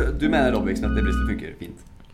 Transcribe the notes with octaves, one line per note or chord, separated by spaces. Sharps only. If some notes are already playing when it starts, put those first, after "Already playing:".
A3 C4
B1 D#6 F#6